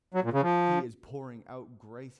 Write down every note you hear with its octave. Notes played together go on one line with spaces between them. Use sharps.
F#3
A#2
C#3
F3